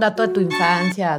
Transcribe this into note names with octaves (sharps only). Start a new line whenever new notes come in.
F#4
D4 A5 C#6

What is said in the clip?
dato de tu infancia,